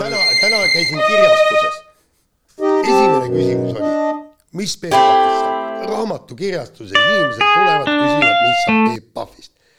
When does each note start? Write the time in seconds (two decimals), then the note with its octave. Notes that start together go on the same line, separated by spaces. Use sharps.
0.10 C7
0.98 D#5
2.60 D#4 G4 D#5
2.84 C4 G4 A5
3.21 F#2 B2
3.79 D4 D#5
4.91 A3 C4 E4 G4
6.95 D5
7.41 G#4
7.87 D4
8.22 F5
8.69 A3